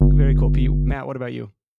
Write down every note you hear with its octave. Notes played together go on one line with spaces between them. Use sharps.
G1